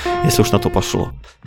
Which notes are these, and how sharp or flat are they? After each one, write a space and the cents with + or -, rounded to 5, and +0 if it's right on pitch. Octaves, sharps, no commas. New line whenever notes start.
F4 +15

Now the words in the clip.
если уж на то пошло.